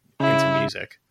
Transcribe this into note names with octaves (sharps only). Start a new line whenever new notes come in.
C#3 E4